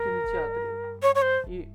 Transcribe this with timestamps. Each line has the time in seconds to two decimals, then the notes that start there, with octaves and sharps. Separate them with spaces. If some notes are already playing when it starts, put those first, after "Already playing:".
Already playing: A#4
1.03 C#5
1.15 C#5
1.22 C5